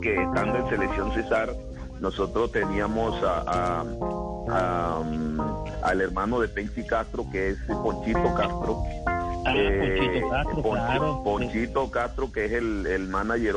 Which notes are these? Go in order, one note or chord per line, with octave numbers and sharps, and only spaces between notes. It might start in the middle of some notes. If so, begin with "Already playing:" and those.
Already playing: F2
C4
C3 F3 G#3
C4
G#2 C4
D#4
C4
D#3 G#3
C2
A#2 G#3
A#2 D#3 D#4
F3 A#3
A#2
F3 G#3
A#2
A#3
G#2 D#3 D#4
D#3 A#3
G#2
G#3
C2
C3 F3 G#3
D#2 F3 F4
D#3 A#3
F2 F4 F5
D#3 A#3
A#2 D#4 D#5
C4 C5
F3 G#3 D#4 D#5
D#5
C5
F2 A#4
C4 C5
D#3 G#3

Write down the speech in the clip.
que estando en selección César nosotros teníamos a, a- a, um, al hermano de Pensi Castro que es Ponchito Castro Ah, Eh, Ponchito Castro, Ponchi- claro. Ponchito Castro, que es el, el manager